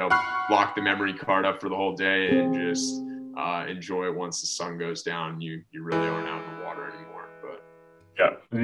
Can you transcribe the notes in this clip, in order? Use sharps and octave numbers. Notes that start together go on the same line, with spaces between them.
F#5 B5 C#6 F6 F#6 C7
C4 G#4
E3 G#3